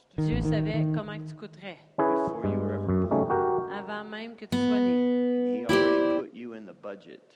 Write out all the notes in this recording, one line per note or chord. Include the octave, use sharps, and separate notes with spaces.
D#3
A1
D#3
D#3
C#4 E4 G#4 B4
G2 G#3
F#2
C#3 G3 A3 C#4 D#4
F#4 G4 A#4
B3
E4 G4 C5 D5